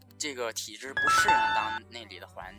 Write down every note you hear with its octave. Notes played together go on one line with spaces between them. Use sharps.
G#6
E6
F#6
A5